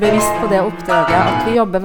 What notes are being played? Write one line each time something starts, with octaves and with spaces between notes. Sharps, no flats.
F#1 B1 A3 D#4 F4 E7
D#5 G#5 C6
E3 F3
E5 A#5 D6 D#6 F6 F#6
F#1 F2 A2 F4 E5 C#7
G#2 B2 B3 G#5 F#7